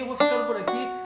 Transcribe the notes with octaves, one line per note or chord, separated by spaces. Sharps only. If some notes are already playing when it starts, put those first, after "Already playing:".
D4
F#4